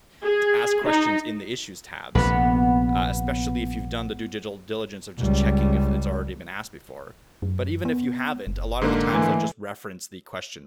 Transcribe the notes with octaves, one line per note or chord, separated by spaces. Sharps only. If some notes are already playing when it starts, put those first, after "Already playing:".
G#4
D#4
A#1 C3 B3
C#2 G3
F#2
B3
F#1
G#2 D3 A#3
E3 A3